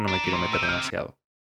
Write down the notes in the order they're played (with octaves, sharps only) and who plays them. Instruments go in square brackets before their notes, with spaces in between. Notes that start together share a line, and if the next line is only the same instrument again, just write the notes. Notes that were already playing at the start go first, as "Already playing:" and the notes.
Already playing: [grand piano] A#5
[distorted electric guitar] D4
[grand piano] A#5
[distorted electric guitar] E3
[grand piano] C6
[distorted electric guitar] A2
[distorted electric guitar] C3 [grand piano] E6
[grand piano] G6
F6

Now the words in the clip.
no me quiero meter demasiado.